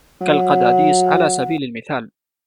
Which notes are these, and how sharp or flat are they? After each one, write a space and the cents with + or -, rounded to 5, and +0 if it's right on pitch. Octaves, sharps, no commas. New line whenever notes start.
F#3 -20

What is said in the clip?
كالقداديس على سبيل المثال.